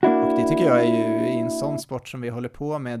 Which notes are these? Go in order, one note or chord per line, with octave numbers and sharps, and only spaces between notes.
A#3 D4 E4 F#4